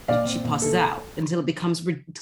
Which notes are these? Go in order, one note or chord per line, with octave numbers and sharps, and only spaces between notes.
A#2 D5 F5
C4
A#2
A3 A4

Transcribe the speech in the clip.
she passes out until it becomes re-